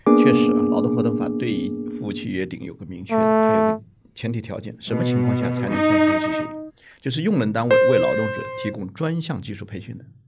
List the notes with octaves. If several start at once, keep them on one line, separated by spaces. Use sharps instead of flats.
A#3 B3 D4 G#4 D6
A3
B2
D#4
C5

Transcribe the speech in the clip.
确实啊，劳动合同法对于服务期约定有个明确的，它有个前提条件，什么情况下才能签服务期协议？就是用人单位为劳动者提供专项技术培训的，